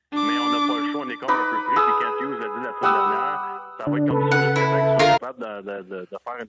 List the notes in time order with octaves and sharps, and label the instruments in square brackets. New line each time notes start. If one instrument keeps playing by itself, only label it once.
[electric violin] D4 D6
[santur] D#4 B4 B5 D6
G#4 D#6 E6
G3 F#5 D#6 E6
[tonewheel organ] D3 D4
C#3 A4 B4
[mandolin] F#5
E4
[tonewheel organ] D3 [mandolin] F4 A#4